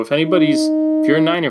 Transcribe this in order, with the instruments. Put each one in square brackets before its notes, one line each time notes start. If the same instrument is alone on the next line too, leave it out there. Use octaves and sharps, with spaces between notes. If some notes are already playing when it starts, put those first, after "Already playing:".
[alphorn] D#4